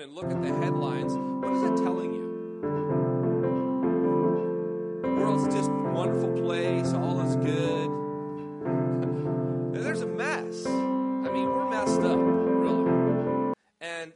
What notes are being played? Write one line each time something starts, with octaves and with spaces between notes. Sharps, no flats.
C3 F3
C3 F3
D3 G3
G3 C4
G3 C4
F3 A3
D3 G3
D3
C3 F3
F3 A3
G3 C4
F3 A3
D3 G3
F3 A3
G3 C4
D3 G3
D3 G3
C3 F3
F3 A3
C3 F3
C3 F3
D3
C3
D3
D3
D3 G3
D3
C3 F3
D3
C3 F3
F3 A3
G3 C4
G3 C4
G3 C4
C4
F3 A3
F3 A3
G3 C4
F3 A3
G3 C4
F3 A3
C3 F3
A3 D4
G3 C4